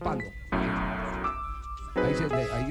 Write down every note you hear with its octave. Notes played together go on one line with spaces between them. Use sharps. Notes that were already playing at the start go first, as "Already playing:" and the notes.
F3 G#3
B6
B1 F#2 A2
D6 E6
F#3 C4 D#4 G#4 B4
G#4 E5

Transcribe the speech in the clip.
palo. Ahí. Ahí, se, de- ahí